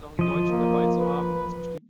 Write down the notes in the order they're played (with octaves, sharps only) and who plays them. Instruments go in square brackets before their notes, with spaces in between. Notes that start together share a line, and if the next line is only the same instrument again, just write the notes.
[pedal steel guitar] F3 D#5
[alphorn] A#3
B4